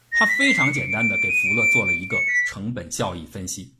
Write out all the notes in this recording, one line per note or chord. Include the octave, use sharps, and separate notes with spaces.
A#6
B6
C7
C#7
D7
D7
D7
D7
D#7
D7
C#7
B6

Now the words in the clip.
他非常简单的给福勒做了一个成本效益分析。